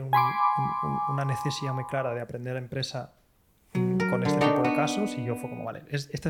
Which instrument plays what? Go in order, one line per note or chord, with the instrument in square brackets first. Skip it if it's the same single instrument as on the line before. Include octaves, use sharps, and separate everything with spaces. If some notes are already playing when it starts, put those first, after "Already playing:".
[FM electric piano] G#5 B5 C6 D6
[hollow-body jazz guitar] F#3
[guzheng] A#4
D3
[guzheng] D4 D#4 F#4 [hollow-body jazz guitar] A4 C#5 G5
[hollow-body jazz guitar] B3 [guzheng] F#4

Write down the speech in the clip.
un- un- un- una necesidad muy clara de aprender empresa mm, con este tipo de casos y yo fue como, vale, es- este